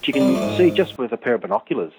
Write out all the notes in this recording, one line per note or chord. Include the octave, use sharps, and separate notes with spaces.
D3
G3
F3
A3
G#2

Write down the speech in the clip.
You can see just with a pair of binoculars.